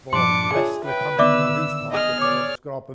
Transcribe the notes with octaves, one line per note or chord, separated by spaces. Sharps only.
G2 A#2 F3 D4 C6 D6 C#7
F4 G#4 C#5 E5
B4 G5
D3 D#3 B3 D5 E5 D6 E6
G#4 D#5 F6
C#5 D5 D6